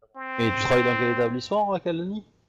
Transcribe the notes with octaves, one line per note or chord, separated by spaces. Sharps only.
C4